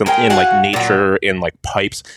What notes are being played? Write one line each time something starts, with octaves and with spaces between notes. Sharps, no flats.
G#3 G#4 A#4 G5
F#4 F5 F#5 G#5
A#2 F#3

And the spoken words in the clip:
and in like nature in like pipes.